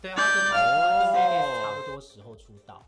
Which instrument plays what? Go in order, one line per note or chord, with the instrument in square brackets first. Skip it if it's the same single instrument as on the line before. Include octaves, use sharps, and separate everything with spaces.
[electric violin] D5 G6
[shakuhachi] F5 [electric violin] F6
[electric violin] C5